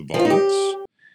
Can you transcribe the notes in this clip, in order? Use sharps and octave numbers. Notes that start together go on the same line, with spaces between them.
F3
F4
D#4
G4